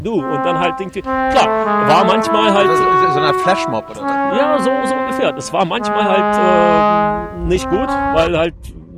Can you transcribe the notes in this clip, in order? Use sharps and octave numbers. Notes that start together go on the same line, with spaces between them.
C4
C4
A3
G#3
A3
E4
F#4
F#4
E4
C#4
C4
G#3
G#3
C4
C#4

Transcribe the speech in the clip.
du und dann halt irgendwie, klar, war manchmal halt also, so eine Flashmob oder was? Ja, so so ungefähr. Das war manchmal halt äh, nicht gut, weil halt